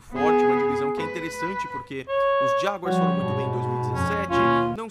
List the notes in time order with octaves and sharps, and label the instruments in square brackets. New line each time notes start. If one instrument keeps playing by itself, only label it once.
[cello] B3 G#4
B4
[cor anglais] C#5
[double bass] F3 G3 [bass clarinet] F#4 [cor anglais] C#5
[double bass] G#2 [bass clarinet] B2
[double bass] F2 [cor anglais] C#4
[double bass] D#2 B2 [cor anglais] C#4 [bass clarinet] F4